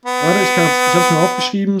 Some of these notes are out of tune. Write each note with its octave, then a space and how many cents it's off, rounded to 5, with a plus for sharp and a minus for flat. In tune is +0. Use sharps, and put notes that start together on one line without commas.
B3 +25